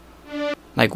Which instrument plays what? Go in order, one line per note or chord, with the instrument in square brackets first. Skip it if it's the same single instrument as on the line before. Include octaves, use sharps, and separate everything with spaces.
[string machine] D4